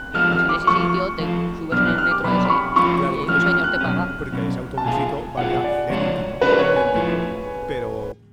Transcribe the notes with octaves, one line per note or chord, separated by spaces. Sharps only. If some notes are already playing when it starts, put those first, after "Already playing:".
Already playing: F#6
F3 G#3 B3 F4 A4 F6
F6
D6
F3 A3 F4 A4 C#6
F3 A3 F4 A4
B2 F#3 B3 D4 F6
F#6
F6
D6
B2 F#3 B3 D4 B5
B5
C#6
F3 A3 C#4 F4 C#6
F3 A3 C#4 F4 F6
F6
F#6
B2 F#3 C#4
B2 F#3 C#4
A5
B2 A3 F4 G#4 G#5
B2 A3 F4 G#4 F#5
D5
C#3 F3 G#3 D4 F#4 C#5
C#3 F3 G#3 D4 F#4 B4
B4
C#5
G#5
A2 F3 A3